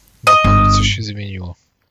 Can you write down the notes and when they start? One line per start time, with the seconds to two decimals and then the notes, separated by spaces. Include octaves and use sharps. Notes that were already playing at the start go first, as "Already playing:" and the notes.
0.27 D#5
0.44 G1